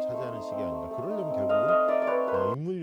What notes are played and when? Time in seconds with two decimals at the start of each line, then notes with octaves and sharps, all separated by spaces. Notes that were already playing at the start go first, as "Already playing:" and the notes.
Already playing: C4 D#4 C5
0.14 A3
0.33 D#4
0.52 C4
0.72 A3
0.91 A3
1.10 D#4
1.30 C4
1.49 A3 D#5 F5
1.68 A3 D#5 F5
1.88 D#4 D5 E5
2.02 D5
2.07 C4 B4 C#5
2.27 A#3 B4
2.34 C5